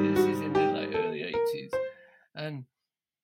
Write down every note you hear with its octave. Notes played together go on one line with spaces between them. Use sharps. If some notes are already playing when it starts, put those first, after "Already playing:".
Already playing: G#2 D#3 G3
F#4
G4
A4
A#4
C5